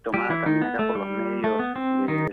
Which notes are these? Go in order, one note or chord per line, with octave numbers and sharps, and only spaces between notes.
G3 G4
E3 E4
D#3 D#4
B3
A3
G3
A3
B3
C4
D#3 D#4